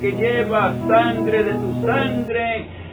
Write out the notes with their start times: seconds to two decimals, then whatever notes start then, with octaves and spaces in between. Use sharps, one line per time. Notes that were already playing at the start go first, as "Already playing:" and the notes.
Already playing: B2
0.12 G#3
0.35 G#3
0.57 B2
0.80 B2 E4
0.89 D#4
0.97 E4
1.04 G#3
1.15 E4
1.27 G#3
1.32 E4
1.48 B2 G#4
1.72 B2
1.83 A#4
1.94 G#3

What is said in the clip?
que lleva sangre de tu sangre,